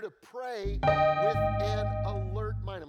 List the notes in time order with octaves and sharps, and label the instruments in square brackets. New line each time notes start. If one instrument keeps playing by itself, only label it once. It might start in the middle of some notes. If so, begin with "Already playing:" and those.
[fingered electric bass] G#1
[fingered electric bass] D3 [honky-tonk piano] D#5 G5
[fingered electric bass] A1 G#2